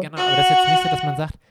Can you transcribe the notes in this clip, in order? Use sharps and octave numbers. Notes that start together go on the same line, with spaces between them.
F#4